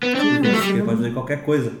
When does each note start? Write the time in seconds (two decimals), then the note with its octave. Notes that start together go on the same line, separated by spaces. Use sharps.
0.03 B3
0.15 C4
0.20 D4
0.45 B3
0.53 A3
0.61 G3